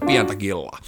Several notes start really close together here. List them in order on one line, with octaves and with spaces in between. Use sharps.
D4 F4 F#4